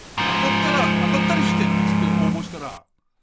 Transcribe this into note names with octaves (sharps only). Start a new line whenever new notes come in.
G#2 F3